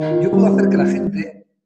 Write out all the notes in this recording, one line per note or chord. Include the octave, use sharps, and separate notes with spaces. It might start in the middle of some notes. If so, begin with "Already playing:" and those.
Already playing: D#3
F4
G3
C4
F4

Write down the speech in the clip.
yo puedo hacer que la gente